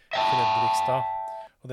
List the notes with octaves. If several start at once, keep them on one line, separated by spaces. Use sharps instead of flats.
E5 G5 A5